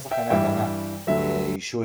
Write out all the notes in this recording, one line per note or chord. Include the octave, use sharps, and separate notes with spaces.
E5 G5
G2 E3 G3 E5 G5
D2 D3 F#3 E5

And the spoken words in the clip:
שחקני הגנה אישו